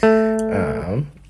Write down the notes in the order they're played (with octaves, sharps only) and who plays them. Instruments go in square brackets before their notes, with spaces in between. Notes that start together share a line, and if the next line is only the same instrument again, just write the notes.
[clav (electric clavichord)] A3